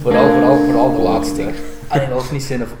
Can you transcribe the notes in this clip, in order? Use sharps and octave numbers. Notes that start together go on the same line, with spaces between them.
A3 D4 A#4 F5 A5 G#6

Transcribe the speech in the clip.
Vooral, vooral, vooral de Oh, laatste. Ah, nee, dat was niet Cinefox.